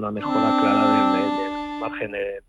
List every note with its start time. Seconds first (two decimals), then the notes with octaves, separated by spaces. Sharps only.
0.21 C4 D4 A5